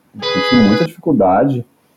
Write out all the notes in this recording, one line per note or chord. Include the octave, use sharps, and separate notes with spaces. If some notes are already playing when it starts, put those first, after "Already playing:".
G#4 B4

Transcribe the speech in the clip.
tem tido muita dificuldade.